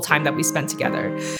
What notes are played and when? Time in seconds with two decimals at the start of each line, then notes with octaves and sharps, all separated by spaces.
0.10 D#3 G#3 D#4 G#4 C5
0.83 D#3 G3 C4 C5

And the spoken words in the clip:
time that we spent together.